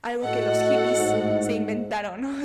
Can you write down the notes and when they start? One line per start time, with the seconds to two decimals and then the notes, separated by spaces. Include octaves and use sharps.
0.22 A2 F#4 A4 D#5 F#5
0.98 G#2